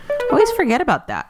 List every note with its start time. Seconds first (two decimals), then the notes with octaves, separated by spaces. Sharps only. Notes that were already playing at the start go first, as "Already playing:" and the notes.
0.10 D5
0.20 B4
0.30 A4
0.40 A#4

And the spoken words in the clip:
I always forget about that.